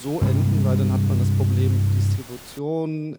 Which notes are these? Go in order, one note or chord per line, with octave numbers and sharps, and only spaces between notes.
G2 C3 G3 G#3